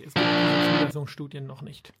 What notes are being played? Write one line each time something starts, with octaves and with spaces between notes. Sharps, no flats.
F3 D4